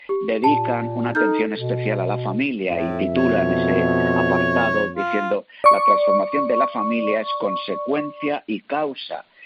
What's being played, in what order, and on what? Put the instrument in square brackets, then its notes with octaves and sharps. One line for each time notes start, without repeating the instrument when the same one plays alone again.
[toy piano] G4
[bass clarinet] A#2 [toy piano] A5
[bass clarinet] D#4 [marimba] A4 F6 G6
[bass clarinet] B2
[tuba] F2 [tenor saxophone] A2 [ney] E5
[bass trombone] B2 [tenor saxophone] C#5
[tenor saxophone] F4
[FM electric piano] D5 C#6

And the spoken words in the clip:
dedican una atención especial a la familia y titulan ese apartado diciendo la transformación de la familia es consecuencia y causa